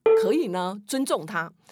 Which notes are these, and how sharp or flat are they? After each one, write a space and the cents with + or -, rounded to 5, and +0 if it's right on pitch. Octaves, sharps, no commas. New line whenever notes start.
A4 +20